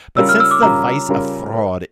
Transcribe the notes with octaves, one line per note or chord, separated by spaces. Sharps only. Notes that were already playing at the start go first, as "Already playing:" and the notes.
C#3 G3 C#4 F4 A#4 E6
F6
E6
D6
C#3 G3 C#4 F4 A#4 A#5
C#3 G3 C#4 F4 A#4
A#4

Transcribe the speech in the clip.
But since the vice of fraud